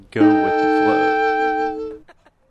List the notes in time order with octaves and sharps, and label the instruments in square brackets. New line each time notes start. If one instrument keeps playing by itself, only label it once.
[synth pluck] D#4 [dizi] A4 [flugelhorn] G5